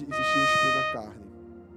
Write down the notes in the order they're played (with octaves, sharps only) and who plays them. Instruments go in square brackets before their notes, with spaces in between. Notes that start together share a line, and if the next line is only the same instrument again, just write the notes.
[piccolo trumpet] D#5